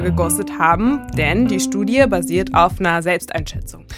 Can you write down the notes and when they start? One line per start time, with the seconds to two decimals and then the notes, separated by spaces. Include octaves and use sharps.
0.01 E2
0.23 D4
0.87 B3
1.13 B1
1.46 C4